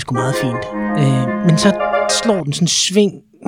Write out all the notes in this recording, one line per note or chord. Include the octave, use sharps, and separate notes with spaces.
G#2 D#4 G4
G#2 F4
G#2 F4
G#3 D#4
F3
G#3
G#3 F4
F3
G#3 F4 G#4
G#3 D5 F5
D5 F5
G#3
C5 D#5
G#3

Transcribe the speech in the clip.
sgu meget fint. Øh, men så slår den sådan en sving,